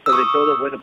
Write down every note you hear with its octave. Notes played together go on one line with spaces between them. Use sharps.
C#6 D#6 E6